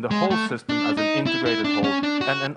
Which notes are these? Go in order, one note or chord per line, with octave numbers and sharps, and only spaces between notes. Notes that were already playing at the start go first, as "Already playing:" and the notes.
G#3
A3
D4
D#4
E4
E4
D4
C#4
D4
F#4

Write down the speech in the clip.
the whole system as an integrated whole, and, and